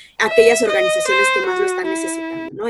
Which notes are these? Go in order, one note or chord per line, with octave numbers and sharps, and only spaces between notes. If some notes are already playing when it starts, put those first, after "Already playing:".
E5
D#5
C5
F#4
E4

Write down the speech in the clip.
aquellas organizaciones que más lo están necesitando, ¿no?